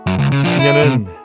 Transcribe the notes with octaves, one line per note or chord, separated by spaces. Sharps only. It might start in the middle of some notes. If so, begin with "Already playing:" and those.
F#2
C#2
C#3
F3 D4
E4
C3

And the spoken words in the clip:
그녀는